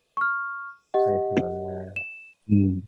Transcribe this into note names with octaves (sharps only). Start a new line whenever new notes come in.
C#6 F6
G4 D#5 F#5
E7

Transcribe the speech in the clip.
タイプだね。うん。